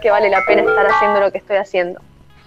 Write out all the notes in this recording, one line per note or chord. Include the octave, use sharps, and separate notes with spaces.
E5 A#5
E6 C7 C#7
E4 G4 A#4 B4 E5 F5
A4 B4 G5 F6
G#5 A5 C#6 D6 G6 B6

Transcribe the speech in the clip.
que vale la pena estar haciendo lo que estoy haciendo.